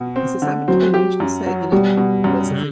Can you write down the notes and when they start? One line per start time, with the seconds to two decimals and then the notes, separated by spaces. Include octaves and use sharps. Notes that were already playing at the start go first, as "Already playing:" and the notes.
Already playing: B2
0.16 C4
0.42 D3
0.68 F#3 C4
0.94 G4
1.20 F#2
1.47 F#3
1.72 B2 G3
1.97 B2
2.24 F#2